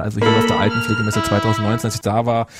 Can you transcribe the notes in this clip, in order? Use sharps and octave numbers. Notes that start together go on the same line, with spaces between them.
A#3 A4 B5
F6
E4